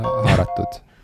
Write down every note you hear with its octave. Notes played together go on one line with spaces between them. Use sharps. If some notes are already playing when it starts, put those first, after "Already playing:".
C5 A#5 C#6
F5